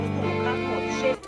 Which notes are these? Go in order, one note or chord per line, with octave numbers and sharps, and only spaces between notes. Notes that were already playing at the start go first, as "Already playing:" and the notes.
Already playing: G2 D3 A3
F4 A4
D3 A3